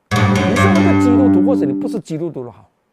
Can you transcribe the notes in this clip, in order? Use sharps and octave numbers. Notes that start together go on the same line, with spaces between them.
G#2
G2
F#2
G2
G2